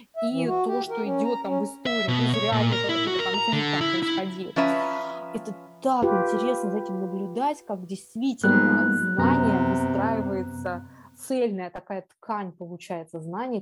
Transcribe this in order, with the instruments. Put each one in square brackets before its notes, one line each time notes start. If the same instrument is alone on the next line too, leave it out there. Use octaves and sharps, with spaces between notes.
[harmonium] E5
E3
F#4
G4
A#4
C#4
A#5
C#4
[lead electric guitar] E5
B2
C#5
A#2
A#4
E4
F#4
A#4
A#5
D3
E4
E4
[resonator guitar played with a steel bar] F3 C#4 B4 E5 A#5
[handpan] F4 G4 B4
[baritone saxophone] G#2 [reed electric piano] G3 A#3 B3 [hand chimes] F#6
[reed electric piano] F#2 B3 A#5 [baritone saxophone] C3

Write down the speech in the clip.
и то, что идет там в истории. То есть реальный какой-то конфликт там происходил. Это так интересно за этим наблюдать, как действительно знание выстраивается, цельная такая ткань получается знаний,